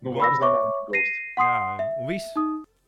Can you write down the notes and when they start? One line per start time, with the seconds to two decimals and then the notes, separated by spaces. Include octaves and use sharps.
0.20 B5 E6 A#6
0.42 C#5 E5 C#6 D6
0.93 A#6 C7 D#7
1.37 F#5 C6 D#6 C7
1.79 E5
2.36 D#4 D#6